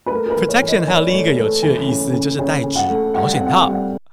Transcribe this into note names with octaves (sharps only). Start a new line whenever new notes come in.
B4
A3 A#4
A#4
B4
E3
C#5
E3
D#5
E3 C#5
D5
C#5
A3
A3
E3
C#3
C#3
C#3 C#5
C#3
F#5
A3
G3 F#5
F#5
C4
F#5
F5
G3
F#5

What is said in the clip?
Protection 还有另一个有趣的意思，就是代指保险套，